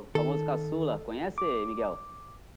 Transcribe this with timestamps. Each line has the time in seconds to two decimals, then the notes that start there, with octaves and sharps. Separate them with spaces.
0.15 D#3 A4
1.38 D6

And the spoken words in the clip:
o famoso Caçula. Conhece, Miguel?